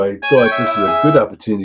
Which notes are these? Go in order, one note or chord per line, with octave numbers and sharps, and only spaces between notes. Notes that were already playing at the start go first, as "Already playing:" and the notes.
C#5 G#5
G5
C#5
E5
E4
G#4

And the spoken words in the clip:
I thought this is a good opportunity